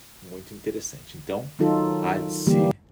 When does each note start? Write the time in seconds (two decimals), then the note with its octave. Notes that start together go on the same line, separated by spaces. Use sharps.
1.59 D#3 F#3 D#4 F4 A4
2.47 D3 E3 G3 A#3 G4